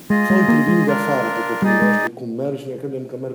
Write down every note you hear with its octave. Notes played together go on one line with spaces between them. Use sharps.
G#3 F4 G#4 D#5
G#3
A#3
G#3
D4 F4 A#4
G3 D#4 G#4 D5
G#3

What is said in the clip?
Sau îi privim de afară pe copiii noștri cum merg și ne credem că merg